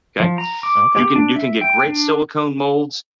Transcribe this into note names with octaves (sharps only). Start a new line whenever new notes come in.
F3
A#5
D6
G4
D4
E5
G5
D4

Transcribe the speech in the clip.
Okay. Okay. You can you can get great silicone molds